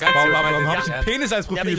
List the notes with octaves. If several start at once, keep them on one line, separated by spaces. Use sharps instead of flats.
C5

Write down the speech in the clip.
ganz warum warum habe ich einen. Penis als Profilbild?